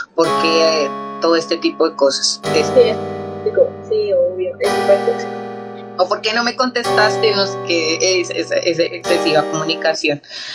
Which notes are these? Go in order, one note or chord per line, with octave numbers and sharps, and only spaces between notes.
C#3 G#3 C#4 E4
G2 D#3 G#3 B3 E4
A#2 G#3 B3 G4 B4
B2 G3 C#4 G4 C#5
G3 A#3 D#4 G#4